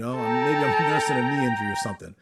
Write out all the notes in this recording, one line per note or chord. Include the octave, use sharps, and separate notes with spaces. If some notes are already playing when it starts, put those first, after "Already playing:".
A4 G5 A#5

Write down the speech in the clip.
know. Maybe I'm nursing a knee injury or something.